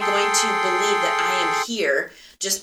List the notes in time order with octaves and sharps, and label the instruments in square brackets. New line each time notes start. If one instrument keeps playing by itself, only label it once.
[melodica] G#4 A4 G5 C6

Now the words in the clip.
going to believe that I am here just